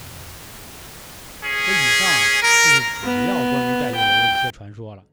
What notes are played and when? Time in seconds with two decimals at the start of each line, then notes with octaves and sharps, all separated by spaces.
1.44 C#4 G#4
2.42 A#4
3.04 B3
3.96 G5